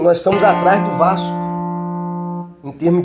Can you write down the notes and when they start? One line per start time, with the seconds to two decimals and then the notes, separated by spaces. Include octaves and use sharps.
0.32 F3 D4